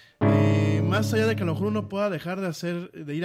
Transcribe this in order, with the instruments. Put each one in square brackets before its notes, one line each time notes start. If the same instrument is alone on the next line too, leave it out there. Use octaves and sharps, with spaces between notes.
[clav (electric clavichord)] G#2 C#3 D4 E4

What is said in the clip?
Eh, más allá de que a lo mejor uno pueda dejar de hacer, de ir